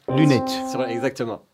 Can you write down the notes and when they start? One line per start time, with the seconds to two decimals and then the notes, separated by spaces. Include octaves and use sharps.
0.08 C4